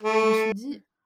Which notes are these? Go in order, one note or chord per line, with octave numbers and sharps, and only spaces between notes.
A3